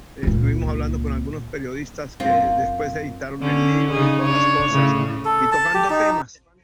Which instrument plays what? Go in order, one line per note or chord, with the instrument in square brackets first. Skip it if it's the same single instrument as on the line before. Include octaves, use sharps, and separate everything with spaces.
[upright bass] C#2 A#2
[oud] F#2 C4 F4
[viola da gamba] D3 C#4
C#3 D#4 G#4
D4 C#5
A2 C#3
[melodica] A4
A5
G4
D#4